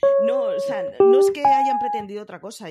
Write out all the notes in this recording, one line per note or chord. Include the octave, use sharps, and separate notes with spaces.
C#5
G4
G#5